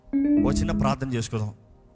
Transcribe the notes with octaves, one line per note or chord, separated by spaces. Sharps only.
C#4
D4
F#2 E3 G#3 E4
E3 G#3